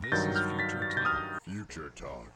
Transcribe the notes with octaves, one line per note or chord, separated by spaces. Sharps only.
A#6
G2 D#3 F#3 G6 A6
F6 G6
A6 B6
A6
A#6
G6 A6
D#6 F6